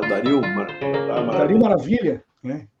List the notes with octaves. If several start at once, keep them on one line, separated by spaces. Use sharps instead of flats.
F4
E5
F4
C5
C#3
A#3
F3
F#3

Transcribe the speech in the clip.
o Dario, Dadá Maravilha. Dario Maravilha, né?